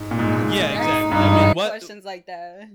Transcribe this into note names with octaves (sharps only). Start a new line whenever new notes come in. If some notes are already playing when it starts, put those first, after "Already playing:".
Already playing: G#2
A#2
G#2
G#2
D#4
G2 D#4
G#2